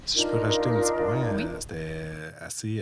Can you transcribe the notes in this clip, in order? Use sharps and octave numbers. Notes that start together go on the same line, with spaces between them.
D4 D#4 F4 A#4